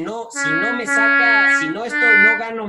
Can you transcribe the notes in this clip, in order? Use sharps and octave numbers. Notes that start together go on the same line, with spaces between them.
C#4
C#4
D4